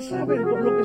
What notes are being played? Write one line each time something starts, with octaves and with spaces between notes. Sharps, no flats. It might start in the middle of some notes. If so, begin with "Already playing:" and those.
Already playing: C4
C3 F#4
F3 G#4
A#4
F#4 G#4
A#4
C4 G#4